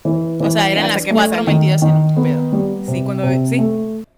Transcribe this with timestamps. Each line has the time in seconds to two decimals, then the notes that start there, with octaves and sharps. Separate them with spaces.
0.05 E3
0.40 E3
0.76 D4
1.10 A3
1.47 D#3
1.82 D#3
2.17 B3
2.52 G3
2.88 C3
3.23 C3
3.59 A3